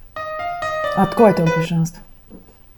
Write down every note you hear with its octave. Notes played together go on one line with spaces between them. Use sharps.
D#5
F5
D#5
D5
B4
B4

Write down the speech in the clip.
A tko je to božanstvo?